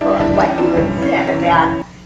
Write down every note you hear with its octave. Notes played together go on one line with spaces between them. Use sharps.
G3 D4 E4
G3 D4 E4
E2 C#4 D#4
E3 C4 D4
G3 C#4
E3
C#4
C3
C#4
E3
E3